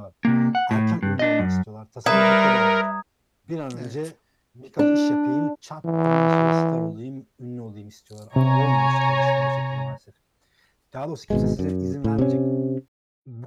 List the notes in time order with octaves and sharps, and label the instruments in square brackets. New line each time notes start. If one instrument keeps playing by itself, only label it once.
[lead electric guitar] C3 A#3
F#5
A2
G2
D4 D#5
F#2
[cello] G3 B4 [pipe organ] A#4 [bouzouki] E5 [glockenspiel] A#5 D#6 G#6
[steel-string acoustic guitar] D4
[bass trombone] E3
[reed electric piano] C3 [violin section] C#5 G#5 A#5
[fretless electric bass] G#1 B2 G#3
F#2
A2
C3 C#4